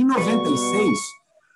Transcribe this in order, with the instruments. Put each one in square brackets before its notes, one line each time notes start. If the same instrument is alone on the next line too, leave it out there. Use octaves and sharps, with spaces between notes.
[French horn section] B2 G3 [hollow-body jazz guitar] B4 D5 [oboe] C#6